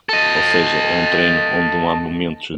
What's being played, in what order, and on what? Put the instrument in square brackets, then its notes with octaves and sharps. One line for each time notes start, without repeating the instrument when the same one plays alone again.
[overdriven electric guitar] A4 D#5